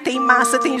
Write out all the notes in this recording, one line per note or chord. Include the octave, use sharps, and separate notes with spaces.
A#3 D6
D6